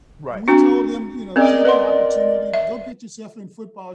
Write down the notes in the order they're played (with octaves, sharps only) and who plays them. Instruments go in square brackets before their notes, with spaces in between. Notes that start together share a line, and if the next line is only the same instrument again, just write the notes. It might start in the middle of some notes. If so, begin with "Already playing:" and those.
[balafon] C4 D4 F#4
[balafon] C4 C#4 G#4 [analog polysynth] A#4 D5 D#5
[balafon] B4 F#5 C6
E5